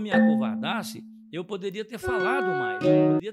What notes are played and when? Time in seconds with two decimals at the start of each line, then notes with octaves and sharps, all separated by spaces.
0.12 A3 C5
2.04 F#4
2.20 C#6
2.81 D#3 F#3 D#4